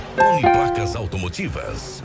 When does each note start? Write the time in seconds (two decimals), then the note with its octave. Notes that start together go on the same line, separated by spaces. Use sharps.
0.18 C5 A5
0.43 F4 G5